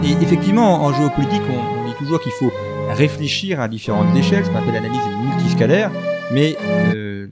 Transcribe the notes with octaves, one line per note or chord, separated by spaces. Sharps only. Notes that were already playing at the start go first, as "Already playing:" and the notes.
Already playing: F2 D3 F3 G#3 D4
F4
G#2 D#3 G#3 G#4
B4
G2 D3 G#3 C5
G2 F3 G#3 C5
B4
G#4
G#4
C3 F3 G#3 G#4
B4
D5
G#2 F3 G#3 D5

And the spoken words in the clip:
Et effectivement, en géopolitique, on, on dit toujours qu'il faut réfléchir à différentes échelles, ce qu'on appelle l'analyse multiscalaire. Mais euh,